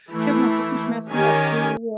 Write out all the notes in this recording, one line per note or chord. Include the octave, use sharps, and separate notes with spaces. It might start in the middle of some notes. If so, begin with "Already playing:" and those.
E3 A3 E4
D#3 C#4 G4 G#5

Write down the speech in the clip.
Ich habe noch Rückenschmerzen dazu.